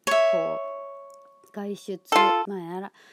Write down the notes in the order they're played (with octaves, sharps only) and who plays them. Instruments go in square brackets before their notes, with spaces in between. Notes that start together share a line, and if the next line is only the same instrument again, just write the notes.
[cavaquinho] C#5 E5
[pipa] F4 A4